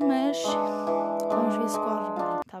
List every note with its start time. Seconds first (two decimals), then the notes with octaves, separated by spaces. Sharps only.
0.01 E3
0.44 G#3 D4
0.87 E3
1.30 G#3 D4
1.74 G#3
2.16 D4 F4